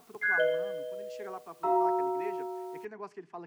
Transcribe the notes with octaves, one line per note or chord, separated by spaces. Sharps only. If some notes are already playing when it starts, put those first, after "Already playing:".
F#6 G#6 C7
B4 D#5 G7
F#4 F5 A#5 E6